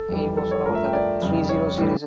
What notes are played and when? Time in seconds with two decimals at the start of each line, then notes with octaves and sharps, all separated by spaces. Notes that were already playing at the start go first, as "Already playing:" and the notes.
Already playing: A4
0.09 F2 E3 G3
0.37 A4
0.51 C#5
0.65 G2 F3 A3 A#4
0.75 E5
0.84 G5
0.93 D5
1.22 F2 C#3 G3
1.49 C#5
1.78 A2 E3 G3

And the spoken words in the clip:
এই বছর আবার তাদের থ্রি জিরো সিরিজ